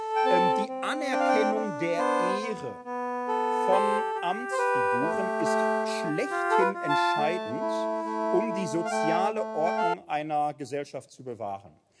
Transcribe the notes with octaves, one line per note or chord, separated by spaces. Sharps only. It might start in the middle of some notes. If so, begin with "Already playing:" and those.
Already playing: A4
G5
C4 A5
C4
D4 G5
F5
G5
D4
B3 C5
B3
B3
A4
G4 C5
G4
C5
G4 B4
A3
G4
G4
F4
A4
B4
F4
A5
A3
E4
A3
A3
F5
A3 G5
A3
G5
A4 F5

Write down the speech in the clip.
Ähm, die Anerkennung der Ehre von Amtsfiguren ist schlechthin entscheidend, um die soziale Ordnung einer Gesellschaft zu bewahren.